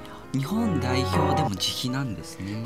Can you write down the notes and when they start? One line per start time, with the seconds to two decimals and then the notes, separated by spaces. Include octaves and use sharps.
0.44 F#2 C#4 F#4
1.13 F2 G3 D#5 A#5